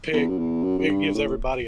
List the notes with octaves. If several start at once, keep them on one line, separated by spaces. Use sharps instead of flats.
E2
F#2
E2
F#2
F#2
G2
A2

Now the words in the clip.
pick, it gives everybody